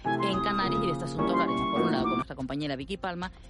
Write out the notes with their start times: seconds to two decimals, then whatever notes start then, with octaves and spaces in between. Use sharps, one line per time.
0.04 C3 E3 A3 G#5
0.19 C6
0.33 D#6
0.62 C#3 F3 A#3
1.18 G3 A#3 C#4 E4 C#6
1.33 C6
1.47 C#6
1.76 A2 F3 A#3 D#4 F#4
2.04 D6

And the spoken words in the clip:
en Canarias y de este asunto hablaremos por un lado con nuestra compañera Vicky Palma